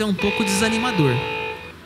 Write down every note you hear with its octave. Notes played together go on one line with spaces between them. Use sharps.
A4 B4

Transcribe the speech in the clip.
é um pouco desanimador.